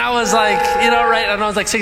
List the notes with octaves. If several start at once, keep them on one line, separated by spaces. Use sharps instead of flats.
A#4 B4 G#5 A5